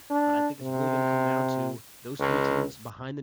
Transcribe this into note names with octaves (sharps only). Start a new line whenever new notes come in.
D4
C3
C#2